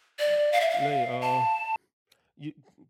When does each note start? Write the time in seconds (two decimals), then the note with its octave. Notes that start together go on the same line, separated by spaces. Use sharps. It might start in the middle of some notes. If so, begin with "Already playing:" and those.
0.19 D5
0.52 F5
0.61 E5
0.69 F5
1.21 A5